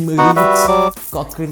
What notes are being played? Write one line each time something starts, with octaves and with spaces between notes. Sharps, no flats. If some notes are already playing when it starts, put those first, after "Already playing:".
B3 D#4 F#4 F#5
G3 F#4 B4 E5
F#3 G3 D6